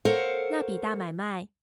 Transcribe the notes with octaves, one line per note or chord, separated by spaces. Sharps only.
A4 A#4 C5 C#5 F5 F#5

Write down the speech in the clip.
那笔大买卖。